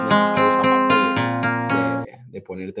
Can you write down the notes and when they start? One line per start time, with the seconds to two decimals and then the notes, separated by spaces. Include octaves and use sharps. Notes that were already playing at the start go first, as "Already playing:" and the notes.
Already playing: F3 C4
0.10 G#3
0.37 C4
0.63 C4
0.90 F4
1.16 A#2
1.43 A#3
1.69 C#4